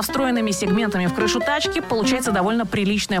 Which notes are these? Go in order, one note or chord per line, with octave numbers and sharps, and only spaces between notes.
E4
C#5
G#4
C4
F4
E5
G4
F#3
C4
F3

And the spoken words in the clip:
встроенными сегментами в крышу тачки получается довольно приличная